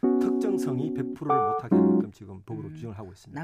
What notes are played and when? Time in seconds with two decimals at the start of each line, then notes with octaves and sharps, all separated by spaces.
0.03 B3 C#4 F#4
1.29 A4 F#5 D6
1.71 F#3 G#3 C#4 D#4 F4 F#4